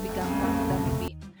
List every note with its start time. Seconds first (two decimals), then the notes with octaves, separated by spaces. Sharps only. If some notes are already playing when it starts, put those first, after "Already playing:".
Already playing: A3
0.09 F2
0.24 C#3
0.34 A3
0.39 F2 A#3
0.55 A3
0.70 F2 C#3
0.86 C3 A3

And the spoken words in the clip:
lebih gampang dan lebih